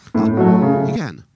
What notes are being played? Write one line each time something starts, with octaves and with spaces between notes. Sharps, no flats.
A2
F#3 A3
C#3